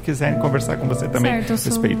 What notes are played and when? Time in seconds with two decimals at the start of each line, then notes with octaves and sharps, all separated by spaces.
0.24 A#2 D3 E3 A3 A#3 E5
0.79 C3 A3 B4 D5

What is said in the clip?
quiserem conversar com você também. Certo, eu, sou,